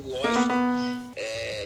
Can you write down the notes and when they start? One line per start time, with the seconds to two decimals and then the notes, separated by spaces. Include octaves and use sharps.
0.24 A#3
0.36 B3
0.50 B3